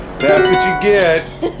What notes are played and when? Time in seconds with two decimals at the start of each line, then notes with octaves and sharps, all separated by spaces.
0.20 F5
0.28 G4
0.37 F#4
0.45 B5
0.53 F#5